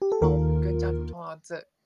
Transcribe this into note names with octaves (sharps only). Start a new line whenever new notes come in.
G4
A4
D#2 D#3 A#3 F4 A#4